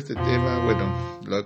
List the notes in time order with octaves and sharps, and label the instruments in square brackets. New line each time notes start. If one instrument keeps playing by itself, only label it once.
[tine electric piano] F2 B2 [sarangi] F3